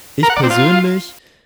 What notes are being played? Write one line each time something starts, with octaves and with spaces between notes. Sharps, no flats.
A#4
F#5
D5
C4
F4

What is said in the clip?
ich persönlich